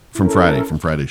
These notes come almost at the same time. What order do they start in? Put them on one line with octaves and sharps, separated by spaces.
E4 C#4 A#4 A4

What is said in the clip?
from Friday from Friday's